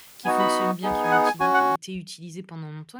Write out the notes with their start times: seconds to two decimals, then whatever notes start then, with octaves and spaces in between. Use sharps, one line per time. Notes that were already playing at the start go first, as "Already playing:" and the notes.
0.25 B3 D#4 F#4 G#5
0.39 B5
0.83 B3 D#4 G#4
1.03 G#5
1.12 F#5
1.26 G#5
1.40 C#4 F#4 G#5
1.54 F#5